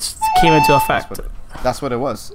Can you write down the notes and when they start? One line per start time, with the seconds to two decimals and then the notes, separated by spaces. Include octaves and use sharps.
0.21 A5
0.33 F#5
0.45 A5